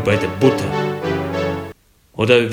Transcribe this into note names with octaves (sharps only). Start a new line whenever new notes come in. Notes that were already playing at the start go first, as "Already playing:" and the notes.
Already playing: F#2 D3
A4 C#5
G2 D3 A4 C#5
F#4 A4
F#2 C#3 E3 G4 B4
A4 C#5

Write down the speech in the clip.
bei der Butter oder